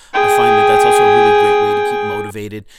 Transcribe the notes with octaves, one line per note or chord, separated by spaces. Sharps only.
G#4 G5